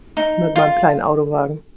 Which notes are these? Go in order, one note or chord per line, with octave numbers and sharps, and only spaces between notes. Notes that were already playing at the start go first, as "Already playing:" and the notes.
D#4
F4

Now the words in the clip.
Mit meinem kleinen Autowagen.